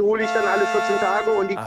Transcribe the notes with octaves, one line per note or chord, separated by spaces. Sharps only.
A3 F5